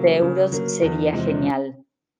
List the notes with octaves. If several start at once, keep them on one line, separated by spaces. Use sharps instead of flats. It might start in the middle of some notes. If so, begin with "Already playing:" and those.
Already playing: C#3 F#3 A#3
C#3
F#3 A#3
E2
C3 F3 G#3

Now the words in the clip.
de euros sería genial,